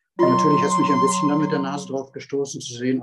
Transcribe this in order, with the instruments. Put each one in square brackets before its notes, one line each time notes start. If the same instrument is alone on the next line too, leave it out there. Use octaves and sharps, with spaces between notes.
[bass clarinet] F#3 [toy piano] F4 D#5 [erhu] C6